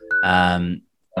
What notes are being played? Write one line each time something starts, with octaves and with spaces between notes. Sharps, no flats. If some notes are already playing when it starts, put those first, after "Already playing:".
Already playing: E4 A4 C5
F#6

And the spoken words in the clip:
um,